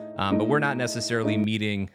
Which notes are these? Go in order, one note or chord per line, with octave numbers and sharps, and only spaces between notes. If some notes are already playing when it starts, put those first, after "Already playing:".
Already playing: A2 D#4
A2 A3 D#4
A2 A3 D#4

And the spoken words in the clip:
Um, but we're not necessarily meeting